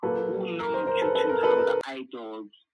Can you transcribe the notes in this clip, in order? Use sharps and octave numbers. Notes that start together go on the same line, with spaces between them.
A#2 F#3 A#3 A4 B4
A#4
A#4 C5
A#4 C5
A4 B4
A4 B4
A#4
A4 B4
A#4